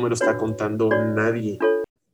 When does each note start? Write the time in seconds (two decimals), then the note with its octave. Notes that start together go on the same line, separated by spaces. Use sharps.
0.21 D4 F#4 B4 C#5
0.91 D4 F#4 C#5 D5
1.60 D4 F4 A4 C#5